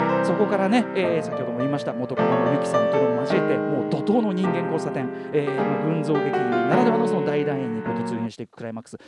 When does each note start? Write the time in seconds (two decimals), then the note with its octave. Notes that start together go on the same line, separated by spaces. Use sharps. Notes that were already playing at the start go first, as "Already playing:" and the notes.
Already playing: C3 E3 G3 A#4
0.09 C5
0.28 C5
1.03 A#2 F3 A3 D#5
1.32 D5
1.60 D5
2.17 C3 F3 A3 D5
2.32 C#5
2.46 D5
2.74 D5
2.93 A4
3.30 D#3 G#3
4.44 C3 F3 G#3 G4
5.47 G4
5.58 D3 G3 A#3 G#4
6.15 G4
6.33 F#4
6.52 F4
6.71 D3 F#3 A3 F#4
7.85 A#2 F#3 A#3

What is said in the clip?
そこからね、えー、先ほども言いました元カノのユキさんというのも交えてもう怒涛の人間交差点、えーまあ、群像劇ならではのその大団円にこ突入していくクライマックス。